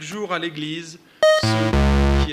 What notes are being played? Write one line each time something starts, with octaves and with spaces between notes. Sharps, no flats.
D#5
A2
C#2